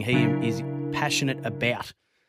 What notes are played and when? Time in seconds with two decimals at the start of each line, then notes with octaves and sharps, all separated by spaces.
0.13 C#3 F#3 D4 E4 A#4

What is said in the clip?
he is passionate about.